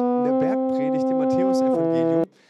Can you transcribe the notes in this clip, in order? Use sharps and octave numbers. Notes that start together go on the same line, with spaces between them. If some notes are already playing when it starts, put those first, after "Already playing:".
Already playing: B3
C4
E3